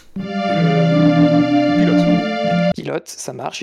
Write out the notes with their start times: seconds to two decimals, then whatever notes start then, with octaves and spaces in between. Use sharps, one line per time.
0.16 G3 D5 F5
0.54 E3
0.92 D4
1.30 D4
1.68 F3
2.06 A3
2.44 F3